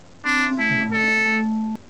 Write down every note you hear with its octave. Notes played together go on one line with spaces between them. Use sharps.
C4 D4
A3 E4
A4
A3